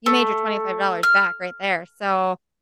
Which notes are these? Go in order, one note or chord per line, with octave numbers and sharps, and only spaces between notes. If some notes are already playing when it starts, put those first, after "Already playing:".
A3
F6